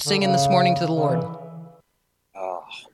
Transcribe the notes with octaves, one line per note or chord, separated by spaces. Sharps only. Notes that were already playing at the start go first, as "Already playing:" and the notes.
D3
C#3
C#3
E3